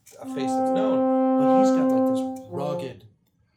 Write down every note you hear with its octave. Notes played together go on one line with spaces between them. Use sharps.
C4
F3